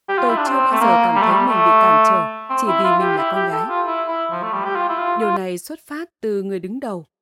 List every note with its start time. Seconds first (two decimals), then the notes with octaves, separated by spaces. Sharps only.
0.09 G4
0.18 F4
0.29 E4
0.38 D4
0.47 C4
0.71 A3
0.81 A#3
1.16 G3
1.22 A3
1.31 G3
1.49 A3
2.50 C4
2.68 E4
2.84 F4
3.01 G4
3.18 E4
3.35 G4
3.52 A4
3.69 F4
3.86 E4
4.08 E4
4.31 F3
4.42 A3
4.53 G3
4.65 G4
4.76 F4
4.89 E4
4.98 F4
5.21 F4